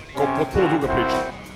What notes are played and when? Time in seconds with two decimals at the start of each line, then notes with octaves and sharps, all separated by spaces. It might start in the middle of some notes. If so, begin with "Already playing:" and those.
0.14 C3 C#4
0.54 A#2 D3 F3 G3 F#4
0.87 C2 C4 E4 F#4 C5